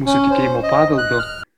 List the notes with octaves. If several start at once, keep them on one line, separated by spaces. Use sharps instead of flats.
C#4
C5
D#5
F#6
F6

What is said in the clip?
mūsų tikėjimo paveldo